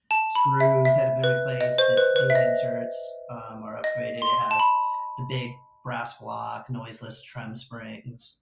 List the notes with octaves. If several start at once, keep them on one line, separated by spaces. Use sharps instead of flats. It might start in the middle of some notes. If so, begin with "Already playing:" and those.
A5
B5
E5
E5
B4
D#5
C5
B4
B4
E5
D#5
D#5
C6
A5
B5